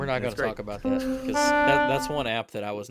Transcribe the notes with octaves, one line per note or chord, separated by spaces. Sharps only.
C4
D4